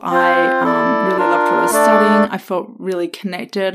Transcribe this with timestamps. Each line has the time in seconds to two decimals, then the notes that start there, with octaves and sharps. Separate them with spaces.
0.10 C4 F4 C5
0.63 E4 A4 D5
1.17 D4 F4 A#4
1.71 A3 D4 A4 D5